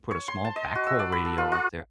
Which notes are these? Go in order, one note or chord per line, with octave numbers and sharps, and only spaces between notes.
C#5
C6
A5
D#5
F#4
E6
D5
B5
A4
F4
F4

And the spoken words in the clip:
put a small backhaul radio up there.